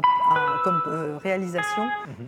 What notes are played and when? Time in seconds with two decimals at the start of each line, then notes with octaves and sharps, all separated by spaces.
0.04 B5
0.36 B4
0.48 E6
1.58 G#4